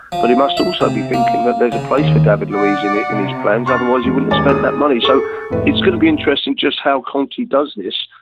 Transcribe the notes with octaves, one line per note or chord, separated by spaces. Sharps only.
F3
E5
C3
A#3
C#3
D#2
D5 F#5
C3
C6 C#6 F6 A6
E2 G#3
D#1 C#5 G#5 D6 A6
G#4 D#6
G#4 A4 C#6
F1 A2 B4